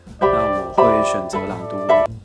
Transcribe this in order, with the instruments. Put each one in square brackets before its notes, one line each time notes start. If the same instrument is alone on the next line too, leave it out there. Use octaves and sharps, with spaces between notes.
[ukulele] G4 C5 E5 B5 [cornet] D5
[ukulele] G4 C5 E5 B5 [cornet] D5
[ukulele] A4 E5 B5
[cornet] D5
[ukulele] A4 E5 B5